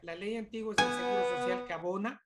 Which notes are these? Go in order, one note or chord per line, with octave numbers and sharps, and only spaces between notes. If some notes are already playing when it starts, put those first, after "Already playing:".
B3 G#5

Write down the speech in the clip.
La ley antigua es el Seguro Social que abona